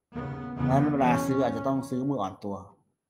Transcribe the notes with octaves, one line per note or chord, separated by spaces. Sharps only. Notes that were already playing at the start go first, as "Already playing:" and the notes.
D#2 C#3 B3
E2 C#3 B3
E2 B2 C#4